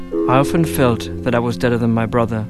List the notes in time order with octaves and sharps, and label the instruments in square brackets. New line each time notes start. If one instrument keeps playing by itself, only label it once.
[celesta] E4 G#4 B4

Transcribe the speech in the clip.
I often felt that I was deader than my brother.